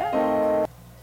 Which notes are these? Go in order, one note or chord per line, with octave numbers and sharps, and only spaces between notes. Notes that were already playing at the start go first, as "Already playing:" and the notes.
Already playing: F5 G5
D#3 A3 C4 D#5